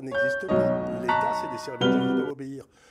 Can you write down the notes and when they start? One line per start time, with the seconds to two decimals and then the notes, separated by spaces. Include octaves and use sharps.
0.11 C#5 G6
0.48 B1 B2 D#4 C#5 D#5
1.08 D#5 A5 A#5 C#6 F#6 B6
1.81 C3 G3 F#4 B4 F6 G7